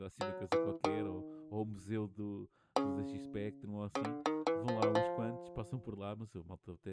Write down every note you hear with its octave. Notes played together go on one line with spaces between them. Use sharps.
F#3
E3
D#3
C#3
C#3
D3
D#3
E3
F3
E3
F3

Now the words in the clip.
ou assim uma coisa qualquer, ou, ou o museu do, do ZX Spectrum ou assim, vão lá uns quantos, passam por lá, mas o malta